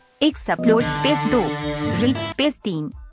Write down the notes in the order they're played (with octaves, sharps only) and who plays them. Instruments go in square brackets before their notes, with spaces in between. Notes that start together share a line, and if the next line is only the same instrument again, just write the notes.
[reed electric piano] F3 B3 D#5
[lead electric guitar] D3 [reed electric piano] D#3
[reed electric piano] F2 G#2 A#3
[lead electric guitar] E4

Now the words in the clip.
एक सप्लोर स्पेस दो रीच स्पेस तीन,